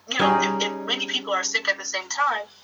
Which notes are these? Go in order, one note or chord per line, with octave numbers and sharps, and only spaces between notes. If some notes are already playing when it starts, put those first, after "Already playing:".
G3 C#4 D#4 G#4